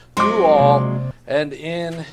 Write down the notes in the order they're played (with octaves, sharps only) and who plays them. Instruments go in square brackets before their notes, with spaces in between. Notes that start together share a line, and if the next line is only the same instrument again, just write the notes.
[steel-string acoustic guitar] F2 F#3 G#3 [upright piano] C6 D6
[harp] C3 A#3 D5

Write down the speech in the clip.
through all, and in